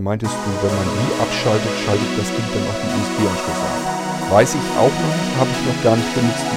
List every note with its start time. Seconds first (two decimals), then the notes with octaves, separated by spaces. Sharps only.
0.24 B2 G#3 D#4 B4 D#5
0.68 C#5 E5
1.12 C#5 E5
2.01 F#3 B3 E4
2.89 D#5 F#5
3.18 F#5 A#5
3.48 F#5 A#5
3.77 D#3 F#3 B3 E4 F#5 A#5
4.21 F#5 A#5
4.65 D#5 F#5
5.09 D#5 F#5
5.53 C#3 E3 B3 E4 E5 G#5
5.97 F#5 A#5